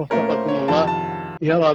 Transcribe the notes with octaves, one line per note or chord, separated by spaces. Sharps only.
A#2 A3 C#4 A#4
C5
C#5
F2 C3 D#3 A5
A5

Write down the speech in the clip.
وفقكم الله يرى